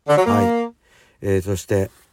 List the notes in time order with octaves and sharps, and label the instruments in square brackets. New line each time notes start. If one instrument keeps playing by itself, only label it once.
[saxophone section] D3
F#3
A#3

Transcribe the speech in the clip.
はい、えー、そして